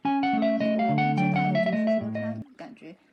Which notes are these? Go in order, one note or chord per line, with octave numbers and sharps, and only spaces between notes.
C#4 G#5
F#5
A3
E5
A3 D#5
F5
D3
F#5
F#3 G5
F#5
A3
E5
E5
A3 D#5
E5
A2
D#5